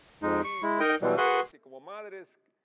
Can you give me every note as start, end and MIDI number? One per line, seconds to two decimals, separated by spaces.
0.22 0.41 41
0.22 0.41 56
0.22 0.41 63
0.44 0.62 85
0.62 0.80 56
0.62 0.80 64
0.80 0.95 63
0.80 0.95 70
0.80 0.95 75
0.80 0.95 79
1.02 1.15 47
1.02 1.15 52
1.02 1.15 54
1.02 1.15 55
1.17 1.40 66
1.17 1.40 68
1.17 1.40 71
1.17 1.40 78
1.17 1.40 84
1.17 1.40 85